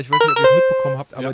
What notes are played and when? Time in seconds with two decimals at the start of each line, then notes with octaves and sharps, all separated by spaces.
0.13 B5
0.21 A#4
0.28 E6
0.36 A#4
0.44 C5